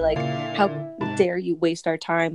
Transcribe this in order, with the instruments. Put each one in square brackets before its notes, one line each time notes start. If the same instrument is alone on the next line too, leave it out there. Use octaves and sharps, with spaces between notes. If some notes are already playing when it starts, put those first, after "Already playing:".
[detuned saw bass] A1 [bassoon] E4
[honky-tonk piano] A#2 [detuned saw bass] C#3 [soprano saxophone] F5
[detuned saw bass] D3
[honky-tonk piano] G#2 [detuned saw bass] C3 [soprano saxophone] A5